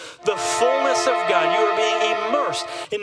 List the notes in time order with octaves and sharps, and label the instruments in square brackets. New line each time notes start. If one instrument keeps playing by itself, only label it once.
[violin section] F4 A4 D#5 E5